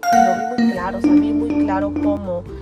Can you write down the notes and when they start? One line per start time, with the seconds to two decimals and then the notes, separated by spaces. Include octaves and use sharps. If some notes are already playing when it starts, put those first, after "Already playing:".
0.03 F5
0.13 A#3 F#5
0.58 A#3
1.04 D4
1.50 D4
1.96 D4